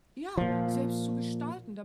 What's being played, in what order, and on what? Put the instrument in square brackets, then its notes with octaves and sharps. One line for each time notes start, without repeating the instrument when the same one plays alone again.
[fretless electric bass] A#2 F3